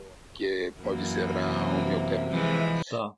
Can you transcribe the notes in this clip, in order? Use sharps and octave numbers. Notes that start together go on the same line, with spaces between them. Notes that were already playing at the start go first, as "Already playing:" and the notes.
F#2 E3 A#3
C3
E3 F3 G#3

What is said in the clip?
que pode ser uh, o meu caminho. Tá.